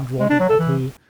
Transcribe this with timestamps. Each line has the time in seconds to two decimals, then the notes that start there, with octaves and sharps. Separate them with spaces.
0.20 G#3
0.30 D4
0.39 F#3
0.49 A4
0.59 E3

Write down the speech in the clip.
Android und Apple